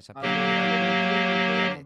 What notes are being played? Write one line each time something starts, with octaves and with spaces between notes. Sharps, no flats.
F#3 A#3 G4